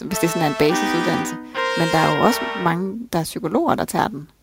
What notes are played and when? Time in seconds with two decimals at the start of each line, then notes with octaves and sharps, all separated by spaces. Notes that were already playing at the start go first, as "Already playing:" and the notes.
0.11 A3 A4 E5
0.69 B3 D#4 G4
1.54 A#4 C5
2.22 G3 A3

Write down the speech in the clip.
hvis det sådan er en basisuddannelse. Men der er jo også mange, der er psykologer, der tager den.